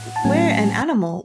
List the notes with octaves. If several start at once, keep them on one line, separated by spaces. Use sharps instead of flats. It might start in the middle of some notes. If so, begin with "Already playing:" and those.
Already playing: A2 F#5
A5
A2 F#3 A3 C#4 G#5